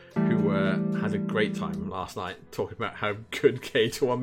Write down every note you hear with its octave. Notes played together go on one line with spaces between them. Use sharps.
E3 G3 A3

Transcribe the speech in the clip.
who uh, had a great time last night talking about how good K to one